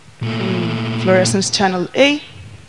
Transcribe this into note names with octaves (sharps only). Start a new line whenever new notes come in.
A#2 A3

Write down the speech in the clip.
in fluorescence channel A,